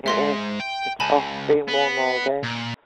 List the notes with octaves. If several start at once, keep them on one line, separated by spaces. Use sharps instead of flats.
G#2 E5 C6 A#6
G5
C#2 G#5 A5 B5
B3
A#2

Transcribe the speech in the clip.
It is. It's hot. It's been warm all day.